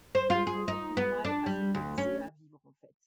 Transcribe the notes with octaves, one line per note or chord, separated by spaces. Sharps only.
C5
F4
G#4
D#4
B3
D4
G3
D2
C#4